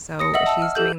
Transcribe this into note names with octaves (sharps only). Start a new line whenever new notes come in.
D#6 A#6 C#7
D#5 E5 F#5 E6 F#7
A5 E6
F6
G4 A4 G6